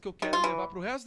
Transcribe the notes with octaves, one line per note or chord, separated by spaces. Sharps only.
D#3
F4
E3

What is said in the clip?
que eu quero levar pro resto